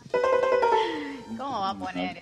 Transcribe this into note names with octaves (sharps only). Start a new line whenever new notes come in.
B4
C5
B4
C5
B4
A#4
A4